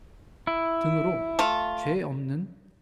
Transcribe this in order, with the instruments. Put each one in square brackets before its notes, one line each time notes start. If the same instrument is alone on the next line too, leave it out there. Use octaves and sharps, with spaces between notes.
[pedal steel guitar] E4
[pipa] A3 F4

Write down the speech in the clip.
등으로 죄 없는